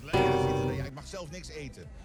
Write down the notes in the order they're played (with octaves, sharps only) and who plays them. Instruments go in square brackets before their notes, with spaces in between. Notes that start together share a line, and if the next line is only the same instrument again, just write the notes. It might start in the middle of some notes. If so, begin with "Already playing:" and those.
[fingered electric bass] F#1 C3 [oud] D#3 B3 [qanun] F#3 [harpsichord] G3